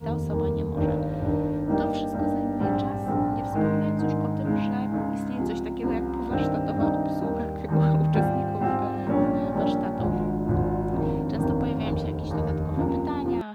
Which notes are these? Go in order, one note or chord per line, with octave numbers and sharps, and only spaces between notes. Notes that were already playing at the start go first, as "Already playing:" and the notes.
Already playing: F1 D#2 D#3 A#3
F1 D#2 D#3 A#3
G1 G2 D#3
G1 G2 D#3
G2 G3 A#3 D#4
G2 G3 A#3 D#4
A#1 G#2 G3 C4
A#1 G#2 G3 C4
G#2 D#3 G#3 D#4
G#2 D#3 G#3 D#4
C#2 C#3 G#3 D#4
C#2 C#3 G#3 D#4
C2 C3 F3
C2 C3 F3
G2 D#3 G3 C4 D#4
G2 D#3 G3 C4 D#4
D#2 D#3 G3
D#2 D#3 G3
G#2 G3 C4 F4
G#2 G3 C4 F4
A#1 A#2 G3 C#4
A#1 A#2 G3 C#4
G#1 G#2 F3 G#3
G#1 G#2 F3 G#3
G1 F2 C3 D#3
G1 F2 C3 D#3
F1 D#2 D#3
F1 D#2 D#3
C#2 C3 F3 A#3
C3 F3